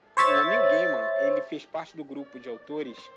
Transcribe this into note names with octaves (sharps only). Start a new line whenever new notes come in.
C5 C#5 E5 A6